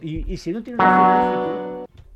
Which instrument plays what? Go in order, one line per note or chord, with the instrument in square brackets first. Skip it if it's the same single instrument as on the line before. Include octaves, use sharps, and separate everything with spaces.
[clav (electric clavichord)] F#3 [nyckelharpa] B3 D4